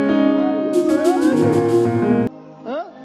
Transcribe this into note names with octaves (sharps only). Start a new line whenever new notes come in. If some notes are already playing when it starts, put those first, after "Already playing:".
Already playing: C#3 G#3 C#4
D#4
F4
C#4 D#4
F4
B3 D#4
D#3
F4
A#2
A#2 F4
F4
A#2
B2
G#3
A#3